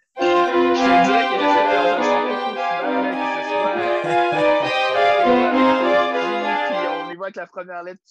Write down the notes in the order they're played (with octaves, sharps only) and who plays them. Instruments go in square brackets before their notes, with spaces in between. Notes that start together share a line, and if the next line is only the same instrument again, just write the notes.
[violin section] F4 C5 G5
C4 F4 B4
C4 G4 B4 F5 G#5
G4 C5 G5
D4 G4 B4 D5
G#4 C5 F5
B3 D#4 G#4 D5
G4 C5 G5
G4 C5 F5 G#5
C4 D#4 B4 D5 F5
D#4 G4 D5 G#5
D#4 G#4 D5
F4 G#4 D5 G5
F4 B4 F5 G#5
D#4 B4 D5
G4 C5 D#5 G5
G#4 D5 F5
B3 F4 C5
C4 D#4 G#4 C5 F5
F4 G#4 D5
F4 G#4 B4 F5
D4 G#4 D5 F5 G#5
G4 C5 G5